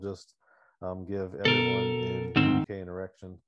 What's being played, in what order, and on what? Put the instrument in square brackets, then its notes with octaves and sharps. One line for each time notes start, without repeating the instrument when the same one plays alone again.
[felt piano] B2 [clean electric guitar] A4 A#4
[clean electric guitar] D2 G#2 C4 [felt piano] D#3